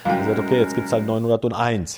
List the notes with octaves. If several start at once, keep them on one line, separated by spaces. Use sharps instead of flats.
C2 A2 F#3 G#3 C#4 A#4 F5 G5